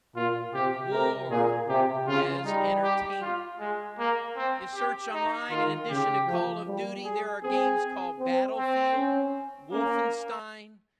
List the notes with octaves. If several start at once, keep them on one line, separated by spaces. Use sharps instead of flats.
A#2 F4
C3 G4
C3 A#4
A#2 G#4
C3 G4
C#3 F4
G3 D#4
G4
F4
G#3
A#3
C4
G4
D#4
D#3 F4
C#3 G4
F3
G3
G#4
C4 G#4
C4
C4
C#4
A#3 C#4